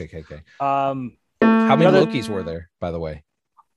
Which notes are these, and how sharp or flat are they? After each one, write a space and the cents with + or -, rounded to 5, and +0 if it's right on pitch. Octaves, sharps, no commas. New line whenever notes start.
A3 +30